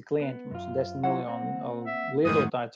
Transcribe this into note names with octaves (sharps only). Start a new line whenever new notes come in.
B3
F#2 F4
F#3 E4 F4 F#5
A#3 C4
E5
F#2 A2 D#3 E3 G#3 D#6